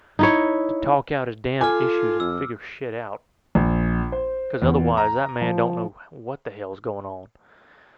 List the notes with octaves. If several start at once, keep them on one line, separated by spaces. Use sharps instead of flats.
D#4 E4 C#5
F4 A4 G#5 D6 F6
F2 E6
A#1
C5
E2
A#5
F3